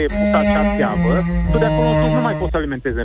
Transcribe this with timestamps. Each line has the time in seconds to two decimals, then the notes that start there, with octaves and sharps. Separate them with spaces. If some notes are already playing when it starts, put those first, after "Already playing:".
0.10 G#3
0.92 F3
1.47 D#3